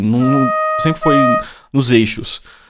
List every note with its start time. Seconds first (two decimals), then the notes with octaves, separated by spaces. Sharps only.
0.22 D#5
1.03 D#5